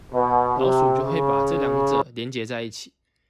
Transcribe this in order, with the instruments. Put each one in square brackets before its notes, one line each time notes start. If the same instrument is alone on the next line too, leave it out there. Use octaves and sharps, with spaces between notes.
[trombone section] B2
C3
C#3